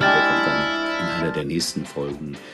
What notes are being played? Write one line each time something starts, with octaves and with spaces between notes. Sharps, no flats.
G#3 D4 E4 G4 D5 G5 F6 A6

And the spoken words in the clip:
Und der kommt dann in einer der nächsten Folgen